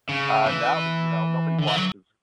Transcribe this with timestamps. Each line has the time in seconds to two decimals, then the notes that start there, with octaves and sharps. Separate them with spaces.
0.09 C#3
0.44 E3
1.58 D3
1.67 E3
1.76 F#3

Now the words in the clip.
Uh, now that you know nobody watches